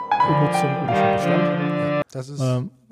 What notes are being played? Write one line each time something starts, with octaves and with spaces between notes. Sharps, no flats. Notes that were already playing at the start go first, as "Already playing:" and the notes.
Already playing: B5
G#5
D3 F3 B5
G5
D#3 G3 F5
D3 F3
D3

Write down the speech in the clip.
Ja. Umnutzung oder schon Bestand. ja, das ist, Ähm,